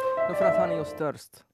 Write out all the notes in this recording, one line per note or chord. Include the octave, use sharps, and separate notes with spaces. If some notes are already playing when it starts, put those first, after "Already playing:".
Already playing: C5
E5
D5
E5
E5
D5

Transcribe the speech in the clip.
Nå, för att han är ju störst.